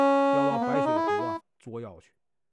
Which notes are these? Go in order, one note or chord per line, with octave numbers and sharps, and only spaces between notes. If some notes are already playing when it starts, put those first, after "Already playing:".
Already playing: C#4
A#3
B3
C#4
D#4
E4
G#4
E4